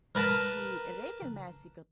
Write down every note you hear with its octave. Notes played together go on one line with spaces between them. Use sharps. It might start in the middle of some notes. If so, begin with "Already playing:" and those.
A#4 B4 A5